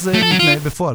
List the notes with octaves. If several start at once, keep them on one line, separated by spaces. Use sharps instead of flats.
A3
A4
F#3
F4